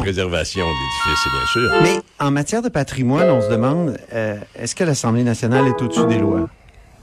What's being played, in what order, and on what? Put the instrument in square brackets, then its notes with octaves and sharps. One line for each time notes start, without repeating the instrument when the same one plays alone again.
[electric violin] A#5 C#6
[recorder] F6
[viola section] G3 F4 [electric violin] A4 F5
[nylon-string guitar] G#4 C5 E5
[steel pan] G#4 B4
[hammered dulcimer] E3
[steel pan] F3 A#3 [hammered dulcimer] A3 E4